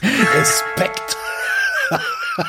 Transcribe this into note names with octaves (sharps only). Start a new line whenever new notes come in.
A4 E5 F5 G#5 C#6